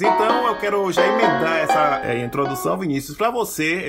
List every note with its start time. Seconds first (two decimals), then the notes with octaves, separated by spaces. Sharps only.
0.04 E4 F#4 A#5
0.29 C#4 D#4 C#5 D#5
0.97 C4 G4 A4 C5 C#5
1.22 A#3 E4 F#4 C#5
1.69 C4 G#4 G5
2.45 F#4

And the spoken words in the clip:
Então eu quero já emendar essa é, introdução, Vinícius, para você.